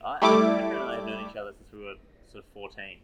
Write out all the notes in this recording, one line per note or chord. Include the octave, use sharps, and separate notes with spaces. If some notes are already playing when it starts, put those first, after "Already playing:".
G3 A3 E4 D6